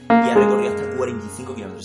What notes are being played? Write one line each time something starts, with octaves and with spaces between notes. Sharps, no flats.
A#3
G#3